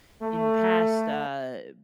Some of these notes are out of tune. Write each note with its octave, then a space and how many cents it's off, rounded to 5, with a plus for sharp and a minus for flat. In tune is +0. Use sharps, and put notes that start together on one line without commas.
A3 +15